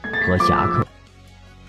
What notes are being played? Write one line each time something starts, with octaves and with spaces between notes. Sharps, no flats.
A3 G#6
A6
B6
F3 D6
E6